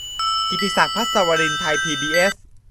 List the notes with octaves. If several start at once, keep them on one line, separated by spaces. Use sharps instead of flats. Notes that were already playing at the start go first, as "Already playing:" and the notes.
Already playing: F#7
E6
B6
F#7
G6
G6
B6